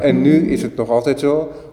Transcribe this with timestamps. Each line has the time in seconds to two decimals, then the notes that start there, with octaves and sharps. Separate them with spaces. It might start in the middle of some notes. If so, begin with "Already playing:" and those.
0.10 F#3
0.27 F#3
0.43 A3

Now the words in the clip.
En nu is het nog altijd zo